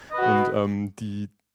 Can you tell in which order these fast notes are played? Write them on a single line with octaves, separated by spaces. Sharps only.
D#5 B4 F#4